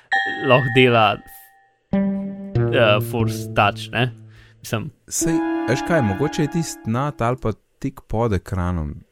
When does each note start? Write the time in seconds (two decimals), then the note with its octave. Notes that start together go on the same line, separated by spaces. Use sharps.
0.12 G5 A6 A#6
1.93 G3
2.55 A#2
3.20 A2
5.21 D4 E4 F5 G#5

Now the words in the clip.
lahko dela uh, force touch, ne? Mislim, Sej, veš kaj, mogoče je tisti nad ali pa tik pod ekranom,